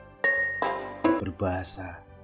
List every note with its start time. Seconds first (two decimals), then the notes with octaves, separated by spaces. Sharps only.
0.24 C#5 A#6
0.62 F3 G3 E4
1.04 C4 E4 B4 C#5